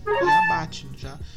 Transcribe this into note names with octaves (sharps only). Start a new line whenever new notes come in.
G#4
A#5
C#5
F4
A5